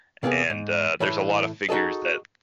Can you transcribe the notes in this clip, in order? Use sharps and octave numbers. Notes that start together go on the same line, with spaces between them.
C3 A#3 B3 G4 G#4
G#2
A2 E3 C#5 B5
D#4 F#4 G#4 A4 D#5